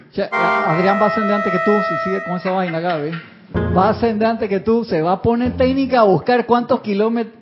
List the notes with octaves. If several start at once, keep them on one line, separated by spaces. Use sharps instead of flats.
A3 G4 A#4 F5 C6
D#5 E5
F2 A#2 F3 G#3
F2